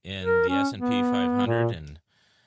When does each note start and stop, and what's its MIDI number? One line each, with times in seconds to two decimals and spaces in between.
0.23 0.44 70
0.49 0.68 61
0.77 1.46 59
1.46 1.69 46